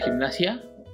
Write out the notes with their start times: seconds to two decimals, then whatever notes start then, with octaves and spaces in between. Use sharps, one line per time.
0.01 G#4 B4 C5 D#5 E5